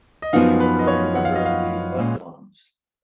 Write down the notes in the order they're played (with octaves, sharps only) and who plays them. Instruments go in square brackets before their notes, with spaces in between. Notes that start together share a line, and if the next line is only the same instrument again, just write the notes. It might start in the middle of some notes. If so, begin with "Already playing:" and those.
[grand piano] D#5
[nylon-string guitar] F#2 F3 B3 D#4 F#4 [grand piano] F5
[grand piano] B4
D#5
C#5
F#5
F5
D#5
F5
[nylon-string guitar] A#2 G#3 C#4